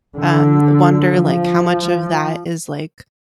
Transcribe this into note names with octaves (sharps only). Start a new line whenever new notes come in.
D3
F3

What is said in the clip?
um wonder like how much of that is like